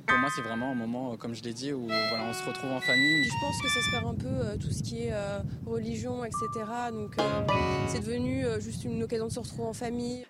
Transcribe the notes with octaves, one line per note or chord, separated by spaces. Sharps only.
C6 D#6 G6 A6 B6 C#7
E5 C7
F#4
B6
A#5
D6 A6
D6
C#3 F4 G#4 C5 D#5
C#3 F#4 D5 B5 B6 D#7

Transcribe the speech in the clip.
Pour moi, c'est vraiment un moment, euh, comme je l'ai dit, où voilà, on se retrouve en famille. Je pense que ça se perd un peu tout ce qui est religion, etc. Donc c'est devenu juste une occasion de se retrouver en famille.